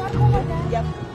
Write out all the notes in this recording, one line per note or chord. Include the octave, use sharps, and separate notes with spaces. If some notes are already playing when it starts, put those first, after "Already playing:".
E1
D#2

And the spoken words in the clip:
I call my dad? Yep.